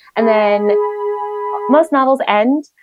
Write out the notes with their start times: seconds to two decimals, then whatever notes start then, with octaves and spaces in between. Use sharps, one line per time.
0.17 G#4 B5